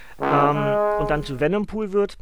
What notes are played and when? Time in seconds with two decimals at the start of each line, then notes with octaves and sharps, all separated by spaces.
0.21 C#2
0.55 G#3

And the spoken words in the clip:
ähm, und dann zu Venompool wird.